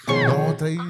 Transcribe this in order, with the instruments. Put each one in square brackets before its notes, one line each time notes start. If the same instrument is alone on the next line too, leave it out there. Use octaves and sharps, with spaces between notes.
[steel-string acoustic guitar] B2 D#3 F3 G#4 C#5